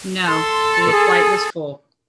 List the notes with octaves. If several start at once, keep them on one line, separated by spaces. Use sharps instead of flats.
A4 C6
G#4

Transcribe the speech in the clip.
No, the So- flight was full.